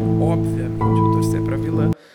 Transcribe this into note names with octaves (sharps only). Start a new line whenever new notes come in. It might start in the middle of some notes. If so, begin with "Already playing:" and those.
Already playing: A2 E3
A2 E3 B5
A2 E3